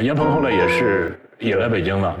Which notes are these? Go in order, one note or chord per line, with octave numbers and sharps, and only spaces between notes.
F2 A#4
A#4
F3 B4